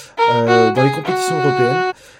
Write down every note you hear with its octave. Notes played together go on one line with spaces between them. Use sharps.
A#4
F#4
G#4
F#4